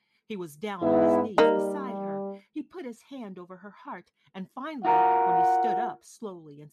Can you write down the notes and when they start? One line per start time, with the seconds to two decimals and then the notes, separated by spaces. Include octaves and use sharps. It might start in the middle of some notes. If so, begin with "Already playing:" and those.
0.82 G#2 B3 E4
1.38 G3 A#3 D#4
4.85 F4 F#4 A#4 F#5